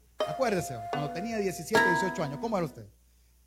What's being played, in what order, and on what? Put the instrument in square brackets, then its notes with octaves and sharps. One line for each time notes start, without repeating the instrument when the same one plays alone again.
[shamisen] D#5 [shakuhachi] F5
[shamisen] B3
[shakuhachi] B3 [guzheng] E4 A#5 [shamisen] A#4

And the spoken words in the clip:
acuérdese, cuando tenía 17, 18 años, ¿cómo era usted?